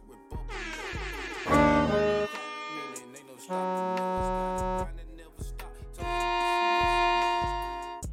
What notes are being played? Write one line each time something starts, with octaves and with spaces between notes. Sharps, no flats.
D#2 D4
G#3
F#3
F4 A#5